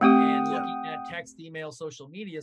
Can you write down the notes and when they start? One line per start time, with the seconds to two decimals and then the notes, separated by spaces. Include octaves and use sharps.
0.01 A3 C4 G4 F#5 G5 D#6